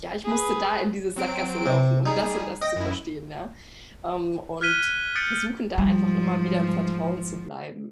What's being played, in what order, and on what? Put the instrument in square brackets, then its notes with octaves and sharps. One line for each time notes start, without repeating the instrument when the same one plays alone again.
[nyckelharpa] G#4 B4
[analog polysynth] F#3 C4 D7
[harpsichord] C3
[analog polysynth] G3 G#4 [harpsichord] D#4
[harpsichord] D#5 [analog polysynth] G5 A#6
[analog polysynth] F#2 E4
[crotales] F6 F#6 G#6 B6 D#7 G7
D#6 G6 A6 B6 C#7 D7
[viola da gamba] G#2 F3 [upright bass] G3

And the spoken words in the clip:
ja, ich musste da in diese Sackgasse laufen, um das und das zu verstehen, ja. Ähm, und versuchen da einfach immer wieder im Vertrauen zu bleiben.